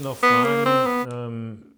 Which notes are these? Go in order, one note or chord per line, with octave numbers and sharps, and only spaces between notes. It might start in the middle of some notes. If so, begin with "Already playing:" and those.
B3
A#3
C4
B3